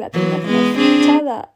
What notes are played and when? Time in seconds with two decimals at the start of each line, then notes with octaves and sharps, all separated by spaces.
0.13 E3 F#3
0.46 G#3 B3
0.76 C4 D4 G#4